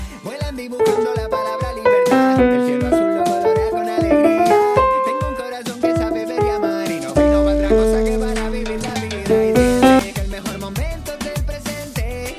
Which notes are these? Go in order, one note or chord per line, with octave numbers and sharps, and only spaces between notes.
A4
G#4
A4
C5
B4
C4
B3
E4
F4
A4
F4
E4
D4
E4
F4
G#4
C5
E4
E4
G#4
E4
D4
A3
A3
B3
C4